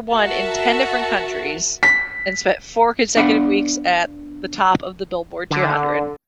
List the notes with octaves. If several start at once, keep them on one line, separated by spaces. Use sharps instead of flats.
F#4 A#4 E5 A5
B6
B3 D4 D5 F5 F#5 B5
D3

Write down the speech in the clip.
one in 10 different countries and spent four consecutive weeks at the top of the billboard 200